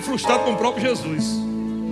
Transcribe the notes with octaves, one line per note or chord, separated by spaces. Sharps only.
A4 C5 D5 D#5 G#5 A#5